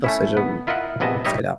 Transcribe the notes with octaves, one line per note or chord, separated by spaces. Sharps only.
A3 C#4 E4
B3
E4 F4 A#4 D#5 E5 F#5
A#1 C3 B3 D#5 G#5 A5
G3 D#4 A#4 C#5 D#5 E5